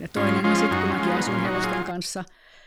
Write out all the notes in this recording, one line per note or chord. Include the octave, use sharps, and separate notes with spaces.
G#2 C#4 F4
F3 G#3 C#4 F4
F#2 D#4 F#4
C#4 F4
F3 G#3
B3 D#4
A#2 C#4 F4
D#4 F#4
F#3
F4 G#4